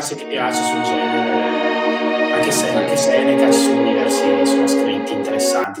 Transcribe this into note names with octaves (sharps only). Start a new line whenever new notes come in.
A#3 D#4 F#4
F#5
F#5
D#5
D#5
A#3 C#4 G#4 C#5
A#4
B4
B3 F#4 C#5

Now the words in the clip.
se ti piace sul genere, anche, ah, se, anche Seneca ci sono diversi insomma, scritti interessanti